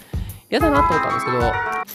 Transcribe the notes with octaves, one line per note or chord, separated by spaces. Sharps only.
G#4
E4
C4
C#6
A4
F#5
A#4
A3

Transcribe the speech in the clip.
嫌だなと思ったんですけど